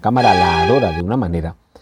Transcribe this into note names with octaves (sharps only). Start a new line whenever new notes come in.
G4 G#5